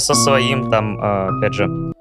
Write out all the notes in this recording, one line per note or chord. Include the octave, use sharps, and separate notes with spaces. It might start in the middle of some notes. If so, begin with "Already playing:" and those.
A#2 C#6
A#2
C3 D#6
E3